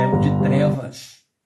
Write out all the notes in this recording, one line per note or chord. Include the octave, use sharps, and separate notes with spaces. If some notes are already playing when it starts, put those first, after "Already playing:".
Already playing: G3 A#5
G1
G2